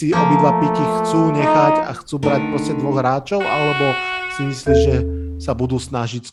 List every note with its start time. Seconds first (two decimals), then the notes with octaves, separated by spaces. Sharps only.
0.12 F3 A3 A#3
1.39 D#4
2.23 D3 D#3 A3 A#4
3.40 F#4
4.66 D#2 A4 G6